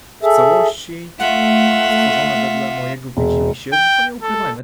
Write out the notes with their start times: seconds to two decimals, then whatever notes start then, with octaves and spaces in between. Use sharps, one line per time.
0.23 G#4 A4 E5
1.20 A3 F4 E5 F#5
3.17 E1
3.73 G5
4.22 A4